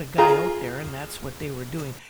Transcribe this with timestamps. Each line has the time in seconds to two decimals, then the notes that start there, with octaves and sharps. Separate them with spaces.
0.18 F4 G#4 A#5